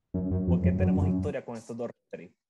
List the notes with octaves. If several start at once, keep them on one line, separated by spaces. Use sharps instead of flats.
F#2
F#2
F2
F#2
F#2
F#2